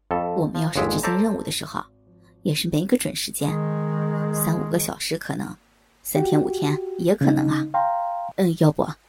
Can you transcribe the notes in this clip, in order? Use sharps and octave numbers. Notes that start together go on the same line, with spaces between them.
F2 A4
F3
G1 D#2 G#3 D5 E5
A4 C5 D5 E5 A#5
D#3 G#3
F#4 G4
C#3 D#4
F5 G5 A#5 C6